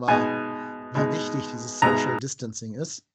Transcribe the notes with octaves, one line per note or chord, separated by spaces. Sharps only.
B2 G#3 D#4 G#5
B2 G#3 D#4
B2 G#3 D#4 A#5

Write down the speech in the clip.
war, wie wichtig dieses Social Distancing ist.